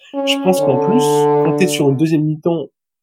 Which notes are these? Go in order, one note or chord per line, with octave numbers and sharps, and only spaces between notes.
C#4
D3